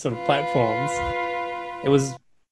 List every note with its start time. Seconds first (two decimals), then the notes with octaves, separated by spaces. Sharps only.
0.11 F4 B4